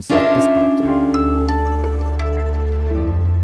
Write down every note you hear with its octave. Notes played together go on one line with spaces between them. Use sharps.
C#4 D4 F4 A#4 D#5 E5